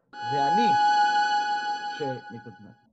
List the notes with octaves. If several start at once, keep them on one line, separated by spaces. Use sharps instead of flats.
G#5 F#6